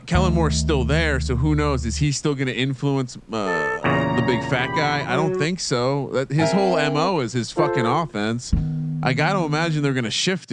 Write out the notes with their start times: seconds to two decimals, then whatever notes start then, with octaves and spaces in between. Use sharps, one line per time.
0.15 D2 D#3 A3
3.44 A4
3.84 E2 A#2 C#3 C#5 A#5
4.57 G4 B5
5.08 F#3 C#5
6.39 C4 A#4 E5 G5 G#5
7.57 F4 A4 C5
8.53 D#3 B3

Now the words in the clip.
Kellen Moore's still there, so who knows? Is he still going to influence uh, the big fat guy? I don't think so. That his whole mo is his fucking offense. I got to imagine they're going to shift